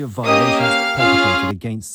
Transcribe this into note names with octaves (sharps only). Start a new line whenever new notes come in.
A#3 C#4 G4 D#5 D#6
F5 F6
C#4 F4 G#4 F5 F6